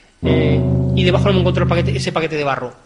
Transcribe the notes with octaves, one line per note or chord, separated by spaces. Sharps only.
E2 C3 F#3